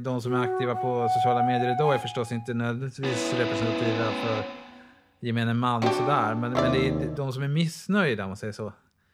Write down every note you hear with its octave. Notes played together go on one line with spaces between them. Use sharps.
F#4
F#5
G#5
B3 C#4 E4
G3 D4 F#4 G4 C#6
D#2 F3 E4 D5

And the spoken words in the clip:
de som är aktiva på sociala medier idag är förstås inte nödvändigtvis representativa för gemene man sådär. Men, men det är de som är missnöjda, om man säger så,